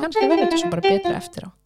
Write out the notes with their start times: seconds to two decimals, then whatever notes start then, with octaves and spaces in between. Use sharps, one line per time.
0.16 A4
0.20 G4
0.31 E4
0.37 G4
0.41 F4
0.51 E4
0.62 F4
0.84 G4
1.05 F4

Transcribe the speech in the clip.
kannski verður þetta svo bara betra eftir á